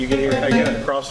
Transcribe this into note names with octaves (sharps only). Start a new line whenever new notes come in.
C#4
C4
A#3
C#4